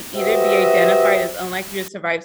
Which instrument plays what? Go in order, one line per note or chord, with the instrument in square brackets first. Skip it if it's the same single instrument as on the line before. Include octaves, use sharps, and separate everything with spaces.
[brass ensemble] F#4 G4 B4 C5 D#5 E5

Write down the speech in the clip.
either be identified as unlikely to survive